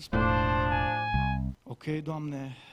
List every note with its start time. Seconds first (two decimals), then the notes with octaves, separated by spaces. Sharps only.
0.13 E1 A2 F3 D4 C5
0.72 G#5
1.14 C2